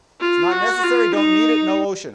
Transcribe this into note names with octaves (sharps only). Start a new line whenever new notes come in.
F4
F#4
F4
D#4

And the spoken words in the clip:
It's not necessary, don't need it, no ocean.